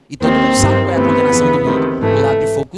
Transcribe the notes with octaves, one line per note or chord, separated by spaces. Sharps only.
D#2 D#3 C4
G2 D#3
D2 C3 E3 B3
E2 C#3 E3
D2 C3 D#3
G#2 E3 A3